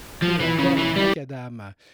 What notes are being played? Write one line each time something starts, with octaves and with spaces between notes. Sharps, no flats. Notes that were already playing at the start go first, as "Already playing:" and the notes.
F3
E3
C#3
E3
G3